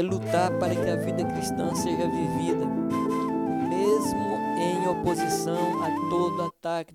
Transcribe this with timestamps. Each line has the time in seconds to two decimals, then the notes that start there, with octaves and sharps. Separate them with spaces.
0.08 A2
0.22 A4
0.27 E5
0.36 E3
0.46 C4 C5
0.64 A2 E5
0.74 C5
0.79 A4 D5
0.93 E3
1.03 C4 E5
1.21 E2 G5
1.36 G3
1.50 C3
1.64 E3
1.72 C6
1.78 E2 A5
1.92 G3
2.06 C3
2.20 E3
2.34 C3
2.48 A4
2.63 A3
2.77 E4
2.91 C3 C6
3.05 A4 C6
3.19 A3
3.29 E4 A5
3.47 C3 G5
3.61 C3 A5
3.75 A3
3.85 C6
3.90 D4
4.04 C3 A5
4.18 C3
4.33 A3
4.47 D4
4.60 E3
4.75 G4
4.89 A3
5.03 E4 A5
5.17 E3 G5
5.31 G4
5.45 A3
5.55 E4 A5
5.74 G2 C6
5.85 D4 A5
5.97 E3 C6
6.16 G3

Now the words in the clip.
lutar para que a vida cristã seja vivida mesmo em oposição a todo ataque